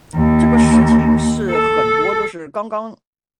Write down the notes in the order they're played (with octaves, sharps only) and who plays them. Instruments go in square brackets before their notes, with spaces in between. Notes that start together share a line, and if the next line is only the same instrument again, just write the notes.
[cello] D#2
A4